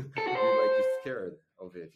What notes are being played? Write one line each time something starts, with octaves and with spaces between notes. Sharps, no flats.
A4
F#4
C5